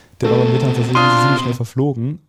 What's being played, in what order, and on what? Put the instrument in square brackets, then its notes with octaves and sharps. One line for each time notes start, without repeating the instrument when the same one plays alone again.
[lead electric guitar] B2 C4 [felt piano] A3 A4
[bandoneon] D4 F4 F6 [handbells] C6 [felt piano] D#6 D#7